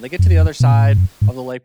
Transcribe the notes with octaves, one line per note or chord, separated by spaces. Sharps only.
F#2
F2
B2
A2
G#2
F#2
G#2